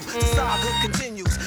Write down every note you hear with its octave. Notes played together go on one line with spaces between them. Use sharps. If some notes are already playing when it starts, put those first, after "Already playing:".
A#3
A#5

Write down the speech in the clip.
The saga continues.